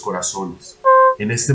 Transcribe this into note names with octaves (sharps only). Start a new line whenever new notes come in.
C5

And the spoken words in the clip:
corazones. En este